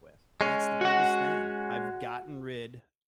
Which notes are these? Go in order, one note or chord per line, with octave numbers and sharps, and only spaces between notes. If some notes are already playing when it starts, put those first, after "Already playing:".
G#3 C#4
F#4 F#5